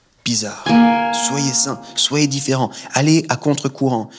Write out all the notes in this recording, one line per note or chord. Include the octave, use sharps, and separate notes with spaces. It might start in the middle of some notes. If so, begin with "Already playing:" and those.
A#3 G#5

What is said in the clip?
bizarre. Soyez saints, soyez différents, allez à contre-courant.